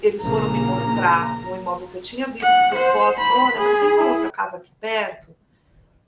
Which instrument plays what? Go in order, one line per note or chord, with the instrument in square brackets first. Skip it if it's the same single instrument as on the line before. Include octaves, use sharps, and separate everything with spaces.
[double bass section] A#1 C#3 A#3 [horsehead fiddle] A#5
[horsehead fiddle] F#5
C5
B5
G#4
E4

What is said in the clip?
Eles foram me mostrar um imóvel que eu tinha visto por foto, falou: olha, mas tem uma outra casa aqui perto